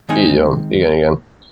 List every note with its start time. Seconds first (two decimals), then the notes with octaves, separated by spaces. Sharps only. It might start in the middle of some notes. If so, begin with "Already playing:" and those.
0.09 D#3 G#3 C4 D#4 G#5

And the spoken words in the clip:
Így van, igen, igen.